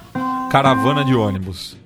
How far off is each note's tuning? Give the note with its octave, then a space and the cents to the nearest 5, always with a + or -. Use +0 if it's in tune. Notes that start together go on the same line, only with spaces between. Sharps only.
C4 -20
C4 +5